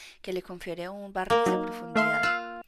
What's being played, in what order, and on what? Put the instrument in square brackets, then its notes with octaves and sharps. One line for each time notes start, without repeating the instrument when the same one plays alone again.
[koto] A#3 A#4
[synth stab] F#3 D#4
[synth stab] A3 E5 C6 [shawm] F5
[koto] F4 [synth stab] E6 F#6